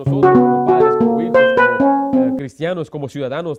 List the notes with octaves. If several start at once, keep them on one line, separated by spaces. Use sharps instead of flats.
C#3
F#4
B3
F#4
A4
A#3
C5
B4
C#4
C4